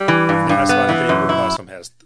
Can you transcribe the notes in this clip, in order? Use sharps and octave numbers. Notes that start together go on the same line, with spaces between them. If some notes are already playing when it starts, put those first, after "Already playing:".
Already playing: G3
E3
G2
G2
B3
E3
F#2
E4